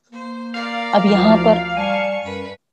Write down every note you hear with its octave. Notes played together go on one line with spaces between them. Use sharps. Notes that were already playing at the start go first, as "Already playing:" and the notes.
A#3 C5
A#4 D5 F5
D2 F3
G3 G#5 A5 C#6
F#2 B4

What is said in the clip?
اب یہاں پر